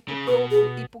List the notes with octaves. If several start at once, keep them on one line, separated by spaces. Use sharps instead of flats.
C#3
B2 B4
G#4